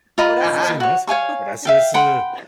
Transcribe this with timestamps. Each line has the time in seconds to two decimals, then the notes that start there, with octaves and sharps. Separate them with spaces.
0.18 F4 A#4 D#5 B5
0.80 F#4 C#5
1.07 C#5 F5 G#5 C#6
1.65 E5 F5 G5
1.94 F#5 G5 B5 C6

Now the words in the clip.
Horacio Horacio, no. ¿no? Horacio es, eh,